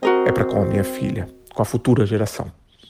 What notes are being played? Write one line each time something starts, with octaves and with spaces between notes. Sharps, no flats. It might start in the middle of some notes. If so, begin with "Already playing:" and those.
C4 F#4 A#4 D#5